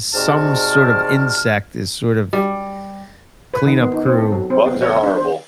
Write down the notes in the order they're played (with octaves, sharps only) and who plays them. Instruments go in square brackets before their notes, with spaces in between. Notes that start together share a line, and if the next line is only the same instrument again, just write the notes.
[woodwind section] G#2 C3 F#4 D5 A5 F6
[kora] G3
[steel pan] B4
D#3
B3
D#4
C4
A4
F#3
C4
B3
C#5
D4
C5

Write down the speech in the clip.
some sort of insect is sort of cleanup crew Bugs are horrible,